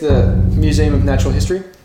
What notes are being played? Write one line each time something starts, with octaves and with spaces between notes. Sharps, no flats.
F1 A#1 F#2